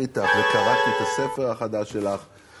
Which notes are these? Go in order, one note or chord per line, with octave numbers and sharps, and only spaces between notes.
G#4 A4 B4 C#5 G5 A5 G#6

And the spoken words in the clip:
איתך, וקראתי את הספר החדש שלך,